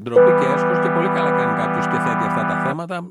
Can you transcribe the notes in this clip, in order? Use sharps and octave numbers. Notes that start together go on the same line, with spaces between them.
E3 G3 B3 B4